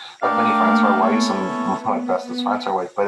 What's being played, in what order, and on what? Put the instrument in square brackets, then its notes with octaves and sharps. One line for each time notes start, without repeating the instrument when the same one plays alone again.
[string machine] A3 [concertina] D4 G4 A#4 D5 F5
[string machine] A#3
[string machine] B3 [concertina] C#4 E4 A4 C#5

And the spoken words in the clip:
I have many friends who are white, some of my bestest friends are white, but